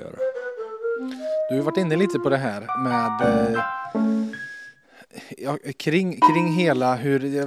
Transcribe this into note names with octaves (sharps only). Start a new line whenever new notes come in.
C5
B4
A4
A#4
C4
D#5
E4
F4
F#5 D6
F#5 A#5 D6
C2 A3 C#4 D5 F#5 G5
F5 G5 C6 E6 G6
A3 C#4
G#6
D#4 B5